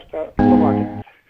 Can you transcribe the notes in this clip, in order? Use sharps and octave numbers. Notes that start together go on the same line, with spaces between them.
G#2 B3